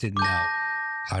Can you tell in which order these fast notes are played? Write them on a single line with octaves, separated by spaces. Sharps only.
D6 G6 A5 A#6